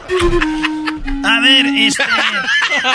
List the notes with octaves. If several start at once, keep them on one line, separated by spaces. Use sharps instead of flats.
F#4
F4
F4
D#4
C#4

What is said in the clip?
A ver, este.